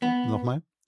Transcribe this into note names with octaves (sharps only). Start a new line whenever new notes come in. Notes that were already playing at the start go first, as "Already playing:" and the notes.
B3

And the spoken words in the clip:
nochmal,